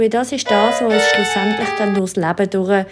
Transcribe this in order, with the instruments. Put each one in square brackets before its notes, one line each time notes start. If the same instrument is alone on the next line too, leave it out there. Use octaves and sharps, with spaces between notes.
[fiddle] B4 [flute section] C#5 D#5 F5
[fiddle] A4 F#5 [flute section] A#4 D5
[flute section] G#5
[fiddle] G4 [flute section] G#4